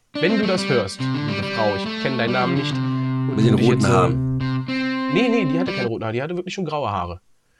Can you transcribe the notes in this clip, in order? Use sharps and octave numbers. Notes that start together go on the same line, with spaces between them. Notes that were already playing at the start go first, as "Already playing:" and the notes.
D4
C4
A3
G3
C3
D3
G3
G3
A3
G3
F3
D3
C3
C3
C4
G3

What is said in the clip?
wenn du das hörst, liebe Frau, ich kenne deinen Namen nicht. Und Mit den roten jetzt, Haaren. Nee, nee, die hatte keine roten Haare, die hatte wirklich schon graue Haare.